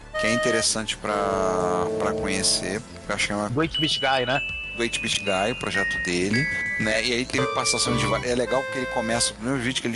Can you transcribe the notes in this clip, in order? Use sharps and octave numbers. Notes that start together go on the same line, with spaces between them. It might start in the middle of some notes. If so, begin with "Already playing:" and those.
D#5
A2 D#3 A3
F#7
E7
D#7
F7
A#6
G#6 B6 C#7
A4 A#4 C#5 C6 D6
C2 A3 D4 B5 C#6
C5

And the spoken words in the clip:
que é interessante pra pra conhecer. Eu acho que é uma Do 8-Bit Guy, né? Do 8-Bit Guy, o projeto dele, né? E aí teve passação de é legal porque ele começa, o primeiro vídeo que ele